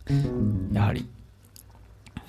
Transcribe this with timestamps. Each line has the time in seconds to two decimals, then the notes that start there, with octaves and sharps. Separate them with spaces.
0.09 C#3
0.24 B2
0.39 G#2
0.55 F#2
0.71 G#2
0.80 B2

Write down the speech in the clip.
やはり